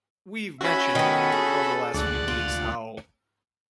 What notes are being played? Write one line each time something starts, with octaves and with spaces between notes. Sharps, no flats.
C#4 F#4 E5 B5
D#3 B3 A4
G#4
D2 D5 F#5
F4